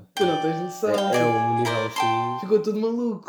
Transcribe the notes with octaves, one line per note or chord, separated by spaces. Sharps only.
D5 G5
F5 G5
G#4 D5 G#5
E4 A#4 C5 D5
G5 A5 C6